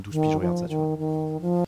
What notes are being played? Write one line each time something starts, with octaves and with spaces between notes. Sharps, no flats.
D#3
F3
D#3
D#3
F3